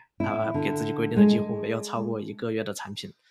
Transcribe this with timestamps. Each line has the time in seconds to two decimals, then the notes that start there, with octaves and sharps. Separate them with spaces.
0.20 E4
0.54 D3
1.16 G#3